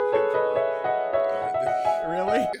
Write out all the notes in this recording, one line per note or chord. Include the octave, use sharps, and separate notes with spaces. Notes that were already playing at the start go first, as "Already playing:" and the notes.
Already playing: G#4 B4
A4 C#5
B4 D#5
C#5 E5
D#5 F#5
C#5 E5
F#5
E5
D#5 F#5
E5 G#5
D#5 F#5